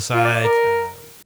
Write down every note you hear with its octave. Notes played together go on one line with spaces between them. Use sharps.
F4
D5
D5
A#4